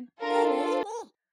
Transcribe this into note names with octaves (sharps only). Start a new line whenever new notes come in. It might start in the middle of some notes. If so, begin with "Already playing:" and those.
D4 F4 A4 A#4